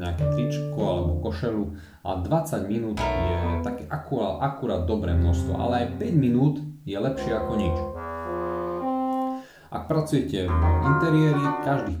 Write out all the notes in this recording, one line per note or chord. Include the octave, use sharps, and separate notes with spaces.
D3 D5
F3
B1 B2 A3 A#4
B3
F#2 C3
C#2 C5
E2
F3
C4
F#2
D#3
F4
F#4
D4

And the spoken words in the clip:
nejaké tričko alebo košelu a 20 minút je také akurát, akurát dobré množstvo, ale aj 5 minút je lepšie ako nič. Ak pracujete v interiéri, každých